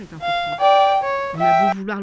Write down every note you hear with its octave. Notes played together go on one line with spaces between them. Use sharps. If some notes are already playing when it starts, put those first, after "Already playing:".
F5
D5 G5
C#5
E5 G5